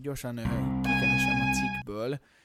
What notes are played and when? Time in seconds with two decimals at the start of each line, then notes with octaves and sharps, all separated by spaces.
0.45 C2
0.86 G#5